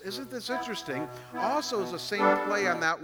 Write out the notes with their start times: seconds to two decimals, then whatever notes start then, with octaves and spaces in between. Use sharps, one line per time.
0.04 B2
0.47 B3 E4
0.89 B2
1.33 B3 E4
1.75 B2
2.18 G3 B3 D4 A4
2.61 B2